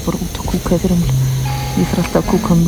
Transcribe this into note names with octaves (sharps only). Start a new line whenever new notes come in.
A#1
C3
B3 C5 G#5
D2 F3 G#3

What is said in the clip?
að fara út og kúka í fyrirmál ég þarf alltaf að kúka um